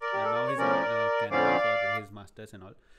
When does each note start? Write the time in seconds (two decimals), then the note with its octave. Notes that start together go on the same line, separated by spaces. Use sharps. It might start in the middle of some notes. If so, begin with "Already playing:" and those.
Already playing: A#4 D5
0.13 G4
0.24 A4
0.35 A#4
0.47 C#5
0.57 A2 F3 C#4 A#4 D5
1.31 F2 D3 F3 C#4 D5 F5